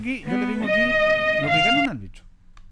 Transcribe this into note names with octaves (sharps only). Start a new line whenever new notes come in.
B3
D#5
F5